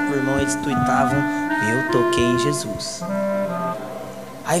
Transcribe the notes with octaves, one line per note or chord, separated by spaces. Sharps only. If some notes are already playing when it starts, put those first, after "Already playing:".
Already playing: D4
B3
D4
D#4
F4
F3
G3
F3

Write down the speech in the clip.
pro irmão, eles tuitavam, eu toquei em Jesus. Aí